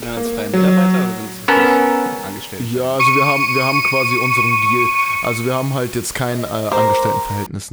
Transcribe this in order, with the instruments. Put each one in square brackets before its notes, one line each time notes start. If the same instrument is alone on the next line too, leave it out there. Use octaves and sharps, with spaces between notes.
[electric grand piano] A#3
F#3
[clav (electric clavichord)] B3 C#4 A4 A#4
[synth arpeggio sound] C#6 C#7 D#7
[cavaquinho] D#5
A#4 C5 A#5 D6